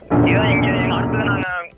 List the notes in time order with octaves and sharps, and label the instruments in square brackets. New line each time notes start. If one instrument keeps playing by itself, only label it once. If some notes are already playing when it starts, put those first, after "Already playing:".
[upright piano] E1 A#1 F#2 A#2 D3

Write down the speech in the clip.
இதான் இங்க எங்க அடுத்தது நாங்க